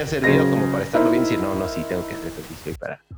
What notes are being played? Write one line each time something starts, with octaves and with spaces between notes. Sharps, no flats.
C#3 F#3 G#4 C5 D#5 A#6
D#4 E4 A#4 C5 D#5